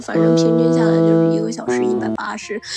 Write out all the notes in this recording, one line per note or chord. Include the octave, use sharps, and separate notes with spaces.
E3
B2
A2